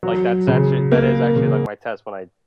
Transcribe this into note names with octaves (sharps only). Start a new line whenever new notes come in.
F#3
C#3
A#3
C#3